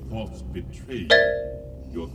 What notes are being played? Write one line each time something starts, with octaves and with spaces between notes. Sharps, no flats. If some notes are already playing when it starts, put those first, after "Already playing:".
A#4 C5 D5 E5 G#6 A6